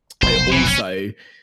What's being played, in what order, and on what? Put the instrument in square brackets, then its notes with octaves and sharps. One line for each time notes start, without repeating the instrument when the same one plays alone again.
[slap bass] F1 B1 [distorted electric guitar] C5
[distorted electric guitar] E3
C#4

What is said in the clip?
it also